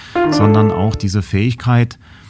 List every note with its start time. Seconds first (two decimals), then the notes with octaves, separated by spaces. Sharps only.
0.15 F4
0.24 D#3
0.32 D4
0.41 A4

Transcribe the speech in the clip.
sondern auch diese Fähigkeit,